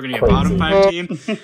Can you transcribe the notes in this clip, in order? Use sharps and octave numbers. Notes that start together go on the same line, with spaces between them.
F3 A#3
G3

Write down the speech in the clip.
going to be a bottom five team.